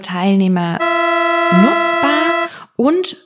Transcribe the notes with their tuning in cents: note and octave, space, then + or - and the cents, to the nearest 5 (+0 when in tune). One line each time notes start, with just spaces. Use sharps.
F4 -40 E5 +0